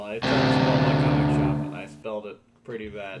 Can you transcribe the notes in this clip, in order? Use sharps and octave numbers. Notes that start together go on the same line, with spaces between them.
D2 C3